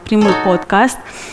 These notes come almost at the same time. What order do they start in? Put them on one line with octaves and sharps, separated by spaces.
A4 C#5 D#4 F#4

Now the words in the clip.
primul podcast.